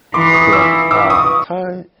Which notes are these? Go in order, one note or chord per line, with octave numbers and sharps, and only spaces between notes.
E3 C6 D6
C#6 D#6
D6 E6
D6 E6
C#6 D#6